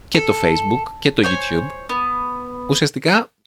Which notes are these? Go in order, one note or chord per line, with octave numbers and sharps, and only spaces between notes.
A4
C5 C#5 G#5
B3